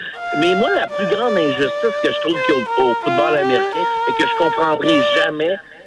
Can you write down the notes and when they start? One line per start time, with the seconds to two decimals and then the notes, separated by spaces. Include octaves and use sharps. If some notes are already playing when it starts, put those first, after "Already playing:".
0.20 F5
0.91 D5
1.26 D5
1.62 D5
2.34 C5
2.69 A#4
3.05 F4
3.41 G4
3.76 A#4
4.83 D5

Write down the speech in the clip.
Mais moi, la plus grande injustice que je trouve qu'il y a au, football américain et que je comprendrai jamais,